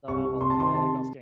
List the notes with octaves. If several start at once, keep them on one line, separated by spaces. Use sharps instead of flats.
C2 C#6
C3
C2 C6
A5
D#3 C6
C3 A5